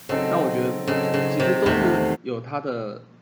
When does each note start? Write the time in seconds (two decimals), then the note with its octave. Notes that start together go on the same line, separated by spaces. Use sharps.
0.09 C#3 F#3 C4 D#4 A4
0.88 C#3 F#3 C4 D#4 A4
1.14 C#3
1.40 C3
1.65 E2 C3 D#3 A3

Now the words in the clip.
那我觉得其实都是有它的